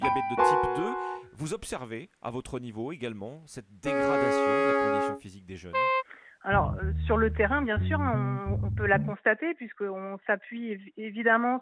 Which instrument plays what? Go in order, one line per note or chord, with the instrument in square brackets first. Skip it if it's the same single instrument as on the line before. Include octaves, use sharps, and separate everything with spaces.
[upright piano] G5 B5 D7
F#4 A#4 B4 G#5 A5 C6
[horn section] C#4 G#4
[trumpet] C5
[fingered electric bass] E1 C2 G2 D3
D#2
F#2 F#3
C3 B3
E1 G#2
D3 G#3 A3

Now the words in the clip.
diabète de type 2. Vous observez à votre niveau également cette dégradation de la condition physique des jeunes? Alors euh, sur le terrain, bien sûr, on, on peut la constater puisqu'on s'appuie évidemment